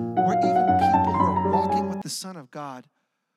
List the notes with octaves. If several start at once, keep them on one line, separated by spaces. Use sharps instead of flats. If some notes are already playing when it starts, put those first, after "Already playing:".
Already playing: A#2 F3
F#3 F#5
F5
F#3 F5
F#5
F#2 F#5
G5
F#2 A5
A#5
C6
F#2 B5
A#5
G3
A5
G3 G#5